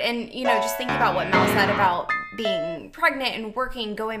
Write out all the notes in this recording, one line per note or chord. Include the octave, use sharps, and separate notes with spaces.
C#5 E5 F#5 A5 B5
D2
A#1 F#2 B2 G#3 C7
D#6 A6 C7
E5